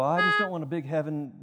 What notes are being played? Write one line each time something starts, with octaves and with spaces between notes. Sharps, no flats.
G#4